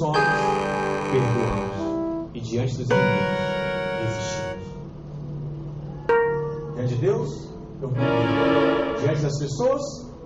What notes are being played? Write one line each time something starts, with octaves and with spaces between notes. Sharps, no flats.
G2 D3 G3 G#4 G#5 G6
E4
D3 F#3 G3 A#4 B4 C#5 F#5
A#4
C#4 E4 F4 A4 A#4 D5